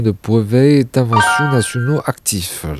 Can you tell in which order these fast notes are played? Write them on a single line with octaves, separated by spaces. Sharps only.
D6 A#5 G6 F#5 F6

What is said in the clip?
de brevets d'inventions nationaux actifs.